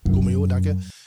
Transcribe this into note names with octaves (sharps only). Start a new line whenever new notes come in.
F#2